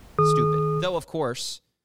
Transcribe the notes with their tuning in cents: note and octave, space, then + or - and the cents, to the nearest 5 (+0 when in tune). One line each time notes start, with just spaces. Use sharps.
D#3 -10 G#4 +30 D#6 -25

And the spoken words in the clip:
stupid. Though, of course,